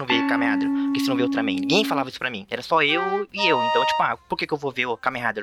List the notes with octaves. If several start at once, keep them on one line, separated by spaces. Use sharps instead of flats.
C#4 A5
G4
D#5 A#5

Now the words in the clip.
não vê Kamen Rider? Porque você não vê Ultraman? Ninguém falava isso pra mim. Era só eu e eu. Então, tipo, ah, por que, que eu vou ver o Kamen Rider?